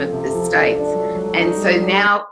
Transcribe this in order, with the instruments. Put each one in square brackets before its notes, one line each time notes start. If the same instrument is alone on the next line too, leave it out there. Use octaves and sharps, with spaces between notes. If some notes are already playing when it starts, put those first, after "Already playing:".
Already playing: [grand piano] F3 C4 [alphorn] A4
[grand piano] C3
F3
D4
D4
F#3
F#3
D#4
G3
G3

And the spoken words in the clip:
of the states. And so now